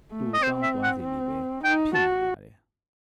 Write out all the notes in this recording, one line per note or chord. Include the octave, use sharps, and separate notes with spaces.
A3
D#5
C4 C5
E5
F#5
C4
D#4 G5
F#4 A5